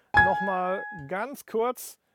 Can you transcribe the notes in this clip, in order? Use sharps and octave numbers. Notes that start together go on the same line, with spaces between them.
G#5 G#6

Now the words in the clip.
Nochmal ganz kurz,